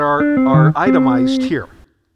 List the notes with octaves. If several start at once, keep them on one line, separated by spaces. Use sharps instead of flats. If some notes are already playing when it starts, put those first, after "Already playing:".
D4
C4
D#3
C4